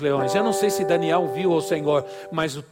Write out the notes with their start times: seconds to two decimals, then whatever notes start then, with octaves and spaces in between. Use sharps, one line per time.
0.17 G4 B4 D5